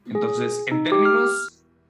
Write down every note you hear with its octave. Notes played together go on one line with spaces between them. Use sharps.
G#4
D#4
G4
F6